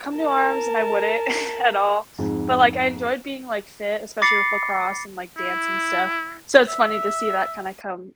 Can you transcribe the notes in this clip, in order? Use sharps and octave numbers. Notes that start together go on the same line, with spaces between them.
A#4 A5
F2 G#2 G#4
B5 D6 A6 A#6 C7 C#7
E4
E5